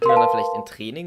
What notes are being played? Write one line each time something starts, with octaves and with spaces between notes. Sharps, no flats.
A#4 B4 F5 A5 C6